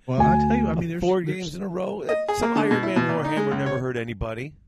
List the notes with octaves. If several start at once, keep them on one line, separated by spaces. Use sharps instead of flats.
D2 G#5
D#5
G#4
A#3
D3
B2
E4
B2
A#2
D#4
G#3
C#2
C#5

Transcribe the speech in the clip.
Well, I tell you, I mean, there's Four there's- games in a row. Some Iron Man Warhammer never hurt anybody.